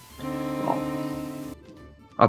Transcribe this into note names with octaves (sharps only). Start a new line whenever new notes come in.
D3 C4 D#4